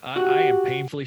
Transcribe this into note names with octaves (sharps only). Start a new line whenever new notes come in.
F#4 G4